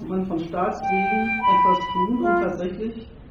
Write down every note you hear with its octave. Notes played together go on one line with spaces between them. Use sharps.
G5
B5
F4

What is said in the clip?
man von Staatswegen etwas tun, um tatsächlich